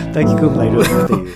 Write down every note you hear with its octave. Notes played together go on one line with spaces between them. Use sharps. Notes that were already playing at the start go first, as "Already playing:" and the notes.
Already playing: A1
A2 F#3 B3
A1
F#3 B3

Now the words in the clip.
滝くんがいるっていう。